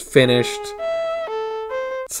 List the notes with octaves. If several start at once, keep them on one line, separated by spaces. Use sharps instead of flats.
G#4
E5
A4
C5